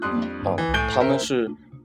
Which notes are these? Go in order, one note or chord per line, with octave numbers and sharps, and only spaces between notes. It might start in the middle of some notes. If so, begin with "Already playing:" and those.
F2 G3 C6 D#6 F#6
E3
A2 G#5 G6 D7 G7
C4 A#4 E5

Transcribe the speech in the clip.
嗯，他们是